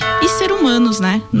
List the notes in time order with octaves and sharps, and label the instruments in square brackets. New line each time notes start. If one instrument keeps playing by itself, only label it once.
[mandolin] A3 F#5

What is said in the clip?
e ser humanos, né? Uhum.